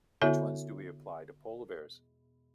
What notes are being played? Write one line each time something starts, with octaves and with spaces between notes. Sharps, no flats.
D3 B3 E4 F#4 C#5 E5